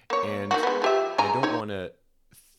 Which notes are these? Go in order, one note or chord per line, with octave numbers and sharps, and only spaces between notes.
A#3 C#5
D#3 E3 F#4
G#3 B3
F3 G4 E5
G#3 G#5 A#5
D#4 C#5